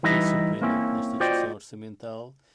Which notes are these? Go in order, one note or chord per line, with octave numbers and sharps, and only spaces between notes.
E3 G3 D#4 E4 B4 D#5
A#3 C4 C#4 E4
F4 F#4 C5 D5 D#5 G5